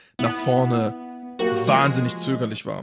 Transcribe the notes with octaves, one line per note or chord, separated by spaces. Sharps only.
B3 E4
F#3 A#3 F#4 G4
F3 G#3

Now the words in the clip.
nach vorne wahnsinnig zögerlich war.